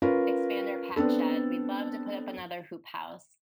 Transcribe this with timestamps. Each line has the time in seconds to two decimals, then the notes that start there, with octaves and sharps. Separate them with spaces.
0.02 C#4 F4 A#4 B4
0.96 B3 C4 D4 A4